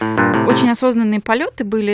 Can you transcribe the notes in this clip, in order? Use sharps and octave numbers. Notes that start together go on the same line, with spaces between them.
A2
G2 A#2
A2 C3
A2 C3